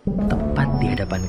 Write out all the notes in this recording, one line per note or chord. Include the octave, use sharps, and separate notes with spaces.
G3
G#3
D2 A3
C#3 A3
B3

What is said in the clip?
tepat di hadapan